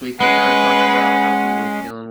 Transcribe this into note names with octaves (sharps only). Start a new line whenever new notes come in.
G#3 C#4 B4 F#5